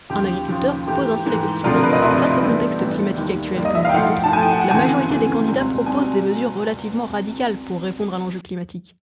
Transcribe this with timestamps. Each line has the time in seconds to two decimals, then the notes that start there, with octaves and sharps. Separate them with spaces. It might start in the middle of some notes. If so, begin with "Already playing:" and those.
0.10 D#2 C#3 F3 G4
0.48 D#2 C#3 F3
0.87 G#2 E3 A3 G4
1.25 G#2 E3 A3
1.64 D2 C3 F3 A3 D4 F4
1.73 A#4
1.83 B4
1.93 D#5
2.02 D2 C3 F3 A3 D4 E5
2.41 A2 E3 G3 B3 D4
2.79 A2 E3 G3 B3 D4
3.17 D#2 D#3 G3 A#3
3.56 D#2 D#3 G3 A#3
3.65 D#5
3.75 E5
3.85 F5
3.89 G5
3.94 A2 F3 A3 F#5
4.24 A5
4.32 A2 F3 A3 G#5
4.42 G5
4.51 F#5
4.61 F#5
4.71 D2 C#3 E3 A3 C4 G#5
5.10 D2 C#3 E3 A3 C4
5.48 C#2 B2 G3 C4
5.86 B2 G3 C4 G#5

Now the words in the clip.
Un agriculteur pose ainsi la question Face au contexte climatique actuel que nous rencontrons, la majorité des candidats proposent des mesures relativement radicales pour répondre à l'enjeu climatique.